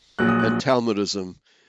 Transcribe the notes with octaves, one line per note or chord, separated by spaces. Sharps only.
A#1 A#2 F#3 F#6
D#6
F#6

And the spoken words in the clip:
and Talmudism